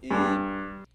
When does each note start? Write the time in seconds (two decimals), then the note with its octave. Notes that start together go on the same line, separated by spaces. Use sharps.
0.11 G2